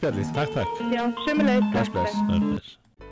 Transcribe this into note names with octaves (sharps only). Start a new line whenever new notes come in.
D#2
A4
A#4
A#3
C6
G#3
A5
A3
A#5
G#3
D3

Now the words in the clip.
spjallið. Takk, takk já sömulegist. Bless, bless. Bless, bless.